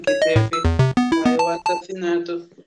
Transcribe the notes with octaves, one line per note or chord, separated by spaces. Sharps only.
C#5
D#5
A2
E6
E2
C3
B3
E4
B3
A5
A5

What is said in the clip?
que teve aí o assassinato